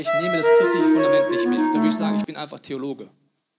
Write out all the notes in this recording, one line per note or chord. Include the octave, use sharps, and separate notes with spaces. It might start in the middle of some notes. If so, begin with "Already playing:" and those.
E5
E5
A#4
F4
D#4
C#5
F4
B3
D#4
A3
G#3